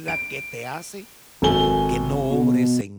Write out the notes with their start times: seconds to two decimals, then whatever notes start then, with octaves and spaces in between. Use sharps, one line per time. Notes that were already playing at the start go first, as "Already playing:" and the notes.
0.08 D7
1.42 G#1 A4 G#5 G7
2.31 B2